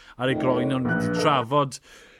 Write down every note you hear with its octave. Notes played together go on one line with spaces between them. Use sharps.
F2 A2 D#3
A#1 G2 F#6
A4 A#4 D#5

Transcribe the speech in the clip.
ar ei groen, o'n i wedi trafod